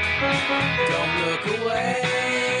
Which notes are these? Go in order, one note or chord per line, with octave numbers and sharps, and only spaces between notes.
C#4
C#4
B4
A#4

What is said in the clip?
Don't look away,